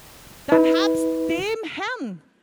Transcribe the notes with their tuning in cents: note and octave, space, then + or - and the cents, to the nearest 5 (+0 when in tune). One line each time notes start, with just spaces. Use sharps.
E4 -45 B4 +0